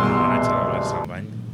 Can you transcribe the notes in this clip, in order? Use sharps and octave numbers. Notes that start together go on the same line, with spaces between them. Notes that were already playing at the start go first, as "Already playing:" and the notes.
Already playing: C2 B2 C6 E6